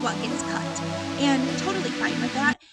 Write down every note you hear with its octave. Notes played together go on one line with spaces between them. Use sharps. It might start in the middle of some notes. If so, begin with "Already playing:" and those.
Already playing: G2 E3 B3 D4
C#4 E4
B3 D4
A2 E3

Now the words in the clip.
what gets cut. And totally fine with that.